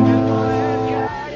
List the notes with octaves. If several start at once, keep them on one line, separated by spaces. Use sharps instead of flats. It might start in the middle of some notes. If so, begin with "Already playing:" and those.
Already playing: A2 C4